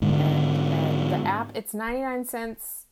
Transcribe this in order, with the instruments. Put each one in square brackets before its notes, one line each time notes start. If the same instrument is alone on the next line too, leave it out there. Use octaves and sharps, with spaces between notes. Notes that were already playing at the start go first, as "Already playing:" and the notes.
[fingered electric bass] G#2 D3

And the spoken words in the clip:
And uh, the app it's 99 cents.